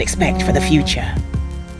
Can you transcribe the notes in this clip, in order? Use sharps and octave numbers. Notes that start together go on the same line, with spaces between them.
F#3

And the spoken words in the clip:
expect for the future.